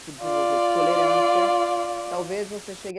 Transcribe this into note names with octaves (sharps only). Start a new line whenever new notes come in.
F4 D5